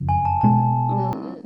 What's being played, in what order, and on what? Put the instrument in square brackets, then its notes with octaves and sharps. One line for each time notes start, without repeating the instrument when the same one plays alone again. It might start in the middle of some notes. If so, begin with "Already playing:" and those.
Already playing: [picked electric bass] F#1 F2 C#3 F3
[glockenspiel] G#5
A5
[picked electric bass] B2 G#3 [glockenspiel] A5